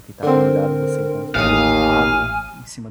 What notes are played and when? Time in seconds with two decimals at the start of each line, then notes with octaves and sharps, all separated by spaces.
0.23 D3 C4 A#4
1.35 A1 D#2 F5 G#5 D#6